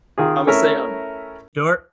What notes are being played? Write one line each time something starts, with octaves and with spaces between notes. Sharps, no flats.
D#3 F4 G#4
A3 C#4 E4 A#4 E5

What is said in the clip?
I'm gonna say under. Stuart?